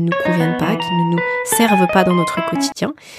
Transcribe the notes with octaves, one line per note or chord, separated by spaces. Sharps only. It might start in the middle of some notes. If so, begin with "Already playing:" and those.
C#5
D#4
B3
E3
A#5
B4
A4
G#5
D#5
C6
E4
C#4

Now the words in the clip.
nous conviennent pas, qui ne nous servent pas dans notre quotidien.